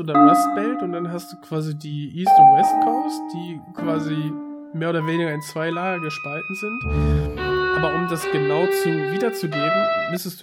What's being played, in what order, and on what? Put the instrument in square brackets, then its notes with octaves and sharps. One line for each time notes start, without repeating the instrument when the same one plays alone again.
[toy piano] D4 F5 D#6
[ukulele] G5
D#4 G#5
D4
[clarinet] B5
D#6
[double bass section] D2
[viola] F#4
G4
E5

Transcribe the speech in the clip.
oder Rust Belt und dann hast du quasi die East und West Coast, die quasi mehr oder weniger in zwei Lager gespalten sind. Aber um das genau zu wiederzugeben, müsstest